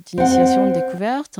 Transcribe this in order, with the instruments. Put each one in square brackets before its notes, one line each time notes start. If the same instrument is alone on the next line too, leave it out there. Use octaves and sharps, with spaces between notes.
[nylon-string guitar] C4 F#5